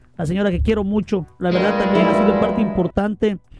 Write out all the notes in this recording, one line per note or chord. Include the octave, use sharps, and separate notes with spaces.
G2 A#2 G3 G#3
F#3 E4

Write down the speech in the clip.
la señora que quiero mucho. La verdad también ha sido parte importante